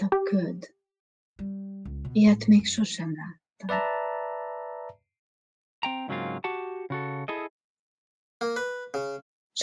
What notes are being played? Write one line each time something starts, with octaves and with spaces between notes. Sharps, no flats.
G4
G3
C#2
B2
A1
F#2
E3
B4 D5 E5 A5 A#5
C4 G5 A#5
G#2 C#3 F#3 A#3 C4 F4
F#4 G4 F#5 A5
C#3 F#4 A4
E4 G#4 A4 D#5
A#3
B4
C#3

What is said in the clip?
a köd. Ilyet még sosem láttam. És